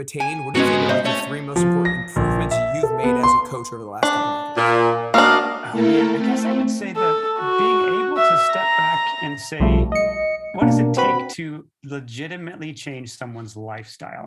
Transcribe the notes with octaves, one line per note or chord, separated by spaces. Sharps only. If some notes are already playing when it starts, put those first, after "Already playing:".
G#5
G#2 G#3 B3 C#4 F#4
C5 D#5 E5
A3 C#4
F3
A#6
A#1
E5
A4
B3
C6
D4
A#2
A#3 D4 F#4 D#5 F5
A3 A#3 E4 A4 A#4
A3 C4
A4
F#4
E5
A#5
B1 F3 G3 A3
D#5 C#7
B2 A#3 D4
C4 F#4 B4 B5